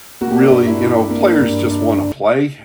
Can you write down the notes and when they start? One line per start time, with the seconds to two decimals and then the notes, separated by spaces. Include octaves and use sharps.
0.21 A#3 F#4
0.30 G4
0.40 D4 F#4
0.50 G2
0.66 E4
0.81 D4
1.10 A#3
1.40 G2
1.70 D4